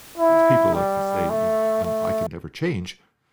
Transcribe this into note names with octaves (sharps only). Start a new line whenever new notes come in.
E4
G3
A3
A3